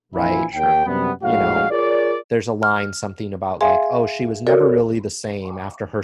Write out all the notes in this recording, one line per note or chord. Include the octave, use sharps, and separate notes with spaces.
A#1 F2 E3 E4 F4 G#5
D#2 G5
F#2 C3 G3 B3
A#1 A2 G#3 F#4 F5
F4 G#4 A#4 C#5 D5
F6
G#4 E5 F5 G#5 C6
F#4 A4 A#4 C#5 D5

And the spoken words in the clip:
right? Sure. You know, there's a line something about like, oh, she was never really the same after her